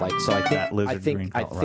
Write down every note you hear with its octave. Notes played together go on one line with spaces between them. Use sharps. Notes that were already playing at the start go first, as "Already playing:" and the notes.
Already playing: E3
G4
C#4 D5
F#5
E5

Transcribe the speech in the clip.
like. So I think That lizard I think green I color, right.